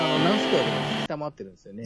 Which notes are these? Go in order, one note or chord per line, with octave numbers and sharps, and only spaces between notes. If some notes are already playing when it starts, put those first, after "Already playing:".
Already playing: C4 G4
A3
E4
D3
A3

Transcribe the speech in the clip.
あの、ナウシカよりも下回ってるんですよね。